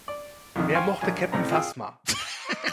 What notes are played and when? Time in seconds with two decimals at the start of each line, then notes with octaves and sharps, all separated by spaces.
0.08 D5
0.56 A#1 F2 D#3
0.75 C5 F5 G5 G#5 C6 C#6
1.01 A#1 F#3 G#5
1.32 A1 A2 C3 C4 A#5
1.51 F4 G#4 G5 D#6 E6